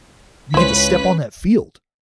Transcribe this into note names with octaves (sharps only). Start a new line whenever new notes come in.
C#2 C#3 G#3 C#4 E4 B4 C5 B6